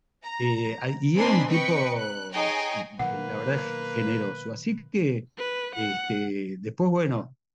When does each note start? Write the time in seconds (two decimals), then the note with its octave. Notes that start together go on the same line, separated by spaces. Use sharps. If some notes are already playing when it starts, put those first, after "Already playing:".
0.23 A#5
1.17 C4 D4 D#4 G#5 B5 C6
1.48 C4 B4 D#5 G5 C#6 C#7
1.96 F#6
2.34 D#4 G#4 C#5 D#5 G5 G#5
2.99 B2 D#3 F#3 A#3 B4 F#5
5.38 B4
5.74 F#5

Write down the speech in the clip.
Eh, y era un tipo la verdad, generoso. Así que este, después, bueno,